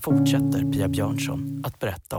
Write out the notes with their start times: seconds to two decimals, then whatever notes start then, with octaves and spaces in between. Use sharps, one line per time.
0.10 A#2 D3 C#4